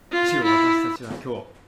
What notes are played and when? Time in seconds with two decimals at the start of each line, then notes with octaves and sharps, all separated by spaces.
0.12 F4
0.44 E4